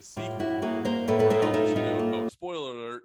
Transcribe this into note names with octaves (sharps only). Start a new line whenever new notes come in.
A2 F4 G4
A2 E4 F#4
A#3 F#4 G#4
A#3 A#4 C5
A2 A4 B4
A4 B4
A3 G#4 A#4
D#4 F4
A3 D#4 F4
A2 D#4 F4
A#3